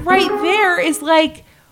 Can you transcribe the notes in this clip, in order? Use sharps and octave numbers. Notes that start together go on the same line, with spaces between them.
C4
G4
F#4
G#4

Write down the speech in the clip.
right there is like,